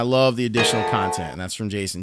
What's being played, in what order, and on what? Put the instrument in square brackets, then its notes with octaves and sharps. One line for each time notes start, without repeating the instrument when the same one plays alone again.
[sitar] F3 A3 A#4 [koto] G#4 D#5 [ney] F#5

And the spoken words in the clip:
love the additional content. And that's from Jason.